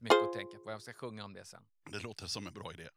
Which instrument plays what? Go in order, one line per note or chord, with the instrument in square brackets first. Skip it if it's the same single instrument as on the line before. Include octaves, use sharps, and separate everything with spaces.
[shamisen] F4 G#4 C5